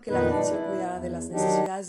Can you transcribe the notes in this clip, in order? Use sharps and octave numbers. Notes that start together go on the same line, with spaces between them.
F2 A#2 D#3 B3 D#4 B4
G#3 D4 D#4 D5
E4
E2
D#3 F#3 D4 D#4 G4